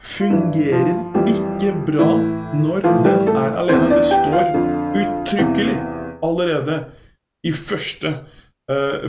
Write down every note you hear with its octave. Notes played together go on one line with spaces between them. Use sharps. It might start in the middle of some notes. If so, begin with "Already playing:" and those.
F4
G2 E3 E4
F3 F4
F2 E3 G3 G4
A2 E3 E4
A2 E3 F3 F4
G3 G4
A3 A4
E2 E3 C4 C5
D4 D5
G4 G5
F4 F5
F2 D3
E2 C3 E3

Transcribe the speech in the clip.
fungerer ikke bra når den er alene. Det står uttrykkelig allerede i første uh,